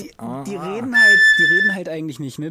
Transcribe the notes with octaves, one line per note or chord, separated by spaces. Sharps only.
A6